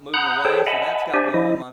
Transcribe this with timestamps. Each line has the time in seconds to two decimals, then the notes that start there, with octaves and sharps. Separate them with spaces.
0.14 F#5 A#5 B5 D#6 F#6 G6
0.45 G#4 A4 C5 C#5 G5 A5
0.67 D#5 E5 F#5 G#5 A5 B5
1.14 D4 G4 C5 D5 E5 G#5
1.34 F3 E4 D#5